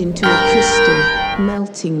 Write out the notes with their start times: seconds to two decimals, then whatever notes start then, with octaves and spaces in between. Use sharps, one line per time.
0.23 G2 A#4 G5 F6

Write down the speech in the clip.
into a crystal, melting